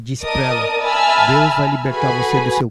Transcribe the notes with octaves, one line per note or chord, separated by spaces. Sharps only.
A#4 D5 D#5 A5 D#6
E5 G#5 A5 B5 E6 F6
F#4 G#4 A4 B4 G#5 B5